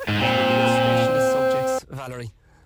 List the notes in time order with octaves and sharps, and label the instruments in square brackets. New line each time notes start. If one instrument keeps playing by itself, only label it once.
[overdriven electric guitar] G#2
[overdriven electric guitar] A#2 [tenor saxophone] C4